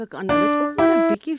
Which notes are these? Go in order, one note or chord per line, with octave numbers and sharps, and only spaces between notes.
D4
E4